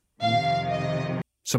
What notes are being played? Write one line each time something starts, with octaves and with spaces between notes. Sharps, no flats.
F2 C3 D#3 F5
D#5